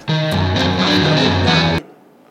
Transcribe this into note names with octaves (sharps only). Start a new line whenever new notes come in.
D#3
F#2
F#2 C4
F#3
D4
D#3
C4
F#2
E2 B3